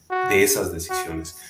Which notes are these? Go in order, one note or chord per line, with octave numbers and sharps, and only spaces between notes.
F#4
F#4